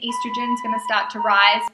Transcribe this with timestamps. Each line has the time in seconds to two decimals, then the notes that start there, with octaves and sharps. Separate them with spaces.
0.09 B5
1.18 A#5